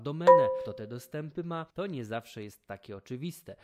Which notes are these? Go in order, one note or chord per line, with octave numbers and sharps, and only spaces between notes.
C5 B5